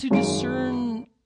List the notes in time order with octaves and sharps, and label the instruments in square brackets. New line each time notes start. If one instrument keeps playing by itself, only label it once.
[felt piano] G#1 F#2 G#3 F5 D7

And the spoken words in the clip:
to discern